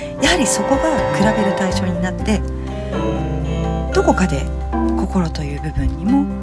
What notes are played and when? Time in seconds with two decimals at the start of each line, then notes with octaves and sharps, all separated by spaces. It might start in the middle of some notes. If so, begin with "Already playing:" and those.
0.18 A2 G3 G4 C5 C#5 A#5
2.70 G#3
2.93 D3 D#3 E4 A4 C#5
3.45 A2 E3
3.92 D#3 D4 F6
4.73 A#3 E4 G5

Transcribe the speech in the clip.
やはりそこが比べる対象になってどこかで心という部分にも